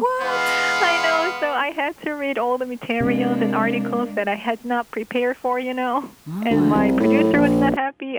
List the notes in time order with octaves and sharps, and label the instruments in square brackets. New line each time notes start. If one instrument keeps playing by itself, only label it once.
[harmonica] E3 G#3 C6 [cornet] B3 [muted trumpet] F5
[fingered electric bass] C3 [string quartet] G#3 A#3 D4
[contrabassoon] D2
C2
A2
A#1